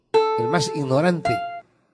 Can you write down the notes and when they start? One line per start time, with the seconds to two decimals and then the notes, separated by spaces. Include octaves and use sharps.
0.14 A4
1.25 F5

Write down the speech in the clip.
el más ignorante,